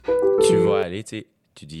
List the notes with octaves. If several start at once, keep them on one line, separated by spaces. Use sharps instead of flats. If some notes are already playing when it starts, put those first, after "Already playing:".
B4
G4
A4